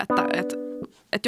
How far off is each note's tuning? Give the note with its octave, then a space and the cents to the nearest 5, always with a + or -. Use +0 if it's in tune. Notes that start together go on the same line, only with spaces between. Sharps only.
B3 +0 D4 +0